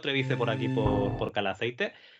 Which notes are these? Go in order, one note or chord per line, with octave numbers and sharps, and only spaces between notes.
C3 A5
D#1 A2 D#3